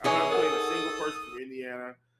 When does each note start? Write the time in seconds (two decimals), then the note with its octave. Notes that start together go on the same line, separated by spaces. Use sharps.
0.04 E3 D#4 G#4 C#5 D#6
0.31 A4 A#4 F#5